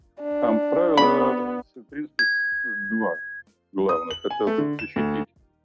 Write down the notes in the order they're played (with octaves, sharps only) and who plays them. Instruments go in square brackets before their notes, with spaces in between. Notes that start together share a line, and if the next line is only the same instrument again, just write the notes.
[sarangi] D4
[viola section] B3 [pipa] B5
[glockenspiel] G#6
[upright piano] D#6
F#7
G#5
A3
D3
E7
D2